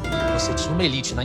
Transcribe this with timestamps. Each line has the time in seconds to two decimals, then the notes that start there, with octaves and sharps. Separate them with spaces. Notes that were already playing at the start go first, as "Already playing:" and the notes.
0.04 F5
0.12 E4
0.20 G4
0.28 C5